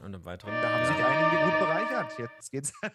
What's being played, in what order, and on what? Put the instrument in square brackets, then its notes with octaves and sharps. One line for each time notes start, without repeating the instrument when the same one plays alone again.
[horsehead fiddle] D#4 D5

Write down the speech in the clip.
und im weiteren. Da haben ja, sich einige gut bereichert. Jetzt geht's